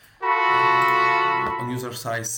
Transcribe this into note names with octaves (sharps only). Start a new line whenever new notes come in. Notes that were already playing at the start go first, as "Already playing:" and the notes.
F4 F#4 A4 B5